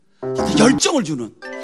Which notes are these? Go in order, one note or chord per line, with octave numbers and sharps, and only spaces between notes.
C3
D2
D3